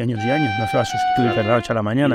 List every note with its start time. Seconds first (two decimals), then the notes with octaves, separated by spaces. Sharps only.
0.19 G5
0.89 F#5
1.26 F4